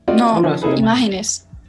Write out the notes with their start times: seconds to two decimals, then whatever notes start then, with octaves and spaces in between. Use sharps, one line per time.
0.08 C4 F4 F#4 D5 D#5
0.43 D#3 F3 C#4
0.62 A#3 D#4 E4 G#4 A4 B4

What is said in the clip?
No, imágenes.